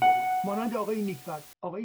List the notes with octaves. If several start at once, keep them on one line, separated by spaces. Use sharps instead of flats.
F#5